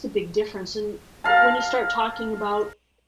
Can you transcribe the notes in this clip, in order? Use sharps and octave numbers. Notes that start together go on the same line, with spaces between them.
A#4 F5 A5